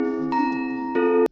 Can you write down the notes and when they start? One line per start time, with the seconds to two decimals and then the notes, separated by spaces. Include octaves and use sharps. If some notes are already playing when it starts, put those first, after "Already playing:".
Already playing: C4 E4 G#4
0.32 A#5
0.95 C4 F4 A4